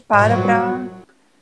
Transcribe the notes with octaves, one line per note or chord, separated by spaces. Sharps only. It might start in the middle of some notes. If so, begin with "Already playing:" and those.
A2
B2
A#2
F#3